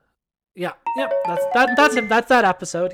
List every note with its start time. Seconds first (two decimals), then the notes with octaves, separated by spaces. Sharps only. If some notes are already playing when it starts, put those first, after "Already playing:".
0.86 A#5
0.98 E5
1.11 C#5
1.25 A5
1.37 C#5
1.51 F#5
1.68 A6
1.80 A4
1.96 C7